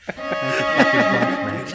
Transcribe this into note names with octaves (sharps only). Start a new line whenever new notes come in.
C#4 D#5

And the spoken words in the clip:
Thanks a fucking bunch, mate.